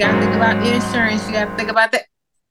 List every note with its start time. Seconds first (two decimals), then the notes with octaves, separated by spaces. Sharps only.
0.03 G#1 G#2 F#3 G#3 C#4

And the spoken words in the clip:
got to think about insurance, you got to think about that.